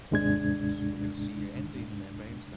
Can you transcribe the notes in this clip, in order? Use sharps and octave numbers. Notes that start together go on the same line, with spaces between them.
D#2 G#2 C3 G#3 D4 G#6